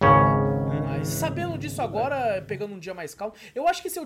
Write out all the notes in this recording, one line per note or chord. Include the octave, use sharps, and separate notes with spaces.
G#1 C#2 C#3 C#4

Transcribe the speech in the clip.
né? Mas sabendo disso agora, pegando um dia mais calmo, eu acho que esse é o